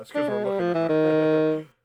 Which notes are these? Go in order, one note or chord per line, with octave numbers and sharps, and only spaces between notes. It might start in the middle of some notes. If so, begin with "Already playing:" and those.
D4
G#3
G3
F3
E3
D#3